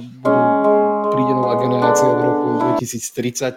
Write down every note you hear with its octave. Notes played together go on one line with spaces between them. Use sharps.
G#3 C#4
G#3
G#3
B2
D3 D4
D3
A3 E4